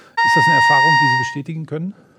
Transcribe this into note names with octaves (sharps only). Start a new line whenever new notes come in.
A#5